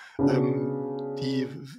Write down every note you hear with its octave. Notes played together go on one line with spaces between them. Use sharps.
C#3 B3 D4 F#4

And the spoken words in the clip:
ähm, die